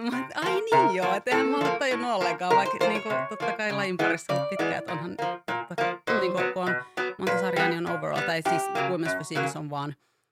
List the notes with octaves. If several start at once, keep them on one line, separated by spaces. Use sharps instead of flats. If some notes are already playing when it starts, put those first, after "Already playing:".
C3
F3 A#3
C3 A#4
F3 A#3
A2 A4
F3 A#3
A2
F3 A#3
C3 A#4
C5
F3 A#3 C5
C#5
C3
F3 A#3
C#3
E3 G#3 B3
C#3 D5
E3 G#3 B3
A#2
F3 A#3
A#2
F3 A#3
B2 C5
F#3 B3
B2
F#3 B3
A#2 B4
G3 B3
A#2
G3 B3
F#2 G4
C#3 F#3 A#3
F#2
C#3 F#3 A#3